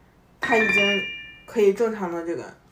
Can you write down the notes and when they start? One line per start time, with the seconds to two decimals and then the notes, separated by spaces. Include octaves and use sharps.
0.43 A#6
0.52 D7
0.60 A6
0.69 D7
0.78 F7